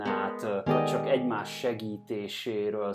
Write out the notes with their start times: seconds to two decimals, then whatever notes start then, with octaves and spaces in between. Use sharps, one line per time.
0.05 G#3 B3 G#4 A#4
0.66 D#3 G#3 B3 G4 A4 A#4 D5 D#5